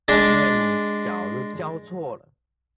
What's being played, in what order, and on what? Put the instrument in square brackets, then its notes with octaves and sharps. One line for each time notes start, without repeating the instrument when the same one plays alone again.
[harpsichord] G#3 D4